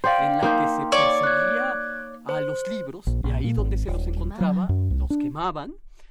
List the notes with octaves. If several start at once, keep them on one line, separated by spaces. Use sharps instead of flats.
C5 D5 F5 G5 C6
A#3 D#4 C5
C#5 D5
F#6 G#6
C5
A#1
A#1
A#2
G#1
D#1
F#3
F#2
C2
D4